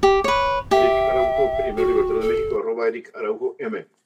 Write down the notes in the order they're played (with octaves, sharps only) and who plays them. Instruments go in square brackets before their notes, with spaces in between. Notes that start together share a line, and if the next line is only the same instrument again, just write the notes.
[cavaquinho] G4
B4 C#5
[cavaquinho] G4 [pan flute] E5
[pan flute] F#4
A4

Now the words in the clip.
Eric Araujo, primer libertador de México, arroba Eric Araujo M.